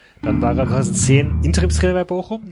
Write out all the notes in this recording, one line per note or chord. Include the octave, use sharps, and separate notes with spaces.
F#1 D#2 B3 D4
F#2 A2 D3 F3
A2 C3 D#3 A3
D#2 A2 G3